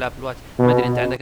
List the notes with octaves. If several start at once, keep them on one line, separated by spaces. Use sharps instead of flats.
B2